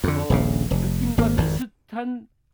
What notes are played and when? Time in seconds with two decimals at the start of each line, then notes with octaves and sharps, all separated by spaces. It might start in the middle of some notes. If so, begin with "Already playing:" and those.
0.04 F2 D3
0.30 D#1 A#1 C#3
0.71 F1
1.17 G#1 A#3
1.37 G#1 F2